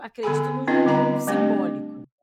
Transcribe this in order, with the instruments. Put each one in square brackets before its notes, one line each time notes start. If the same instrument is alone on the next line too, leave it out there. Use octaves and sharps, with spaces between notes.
[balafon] D3 B3 G#4 A4 G#5 B5
C4 C#4 D#4 F4 B4 D#5
D3 G3 B3 D#5 A#5 B5
G3 A3 C4 D4 G4